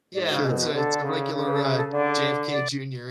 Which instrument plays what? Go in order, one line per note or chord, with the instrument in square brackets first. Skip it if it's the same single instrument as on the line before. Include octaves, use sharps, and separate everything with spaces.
[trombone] G#2 [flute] D5
[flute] F#4
[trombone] B2 [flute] G#4
[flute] B4
[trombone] D3 [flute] A4
[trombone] C#3
C#3
[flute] B4
A4
G#4
A4
[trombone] D3 [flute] D5
[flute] D5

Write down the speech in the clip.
Yeah, it's a it's a regular uh, JFK Jr.